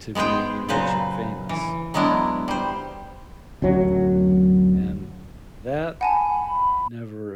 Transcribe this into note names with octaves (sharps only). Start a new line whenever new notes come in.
G#3 B3 G#4 C5 G5
A#2 C#3 F#3 B4 C5
E3
F#3 G#3 B3 D4 E4
G3 C5
D1 F#2 F#3
F#5 G#5 A5 B5